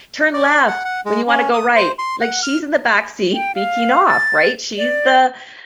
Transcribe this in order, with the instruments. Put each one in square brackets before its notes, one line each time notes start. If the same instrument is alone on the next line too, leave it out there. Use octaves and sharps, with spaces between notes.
[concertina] D5
F#5
F#5
G#3
C#4
D#6
C5
C6
F#5
F6
[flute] G5
F5
A6
D5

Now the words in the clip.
Turn left when you want to go right. Like she's in the back seat beaking off, right? She's the